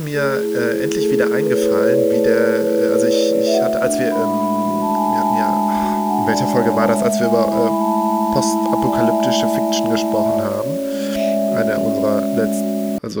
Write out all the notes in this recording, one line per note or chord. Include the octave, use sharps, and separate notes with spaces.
A3 G#4
E4
E4
G#4
A3 A4
A3
B4
E4 C#5
B4
E4 C#5
D5
C#5
A3
A3
E4 B4
C#5
E4
D5
A3
D5
E5
F#4 F#5
D4
G#3 B5
G#3 B5
F#4
A5
D4 G#5
A5
G#3 G#5
G#3
F#4
G#5
D4 F#5
D5
G#3
C#5
G#3
D5
A3 E5
E4 G#5
E4 B5
B5
A3 A5
A3
E4
E4 G#5
D5
A3 E5
A3 D5
E4
E4
A3
E5
D5
F#4 C#5
C#4
G#3
E5
G#3 D5
F#4
C#4
G#3
G#3
F#4